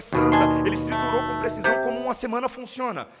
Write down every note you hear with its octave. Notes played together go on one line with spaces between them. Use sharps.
D#2 B2 D#3
D4 G#5 C6
A3
C3 G4